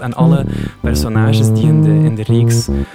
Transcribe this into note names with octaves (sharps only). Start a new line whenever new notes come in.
E3
D1
D2
A2
D#3
A#2
C#2